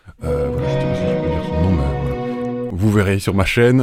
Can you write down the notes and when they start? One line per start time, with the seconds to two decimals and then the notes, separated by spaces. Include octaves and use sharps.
0.21 B2 B3
0.59 C#3 F#3 B3 D#4
0.98 G#2 D#3 F#3 B3 D#4
1.36 B2 B3
1.74 C#3 G#3 B3 F#4
2.13 B2 B3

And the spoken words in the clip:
Euh, voilà, je ne sais pas si je peux dire son nom, mais voilà. Vous verrez sur ma chaîne.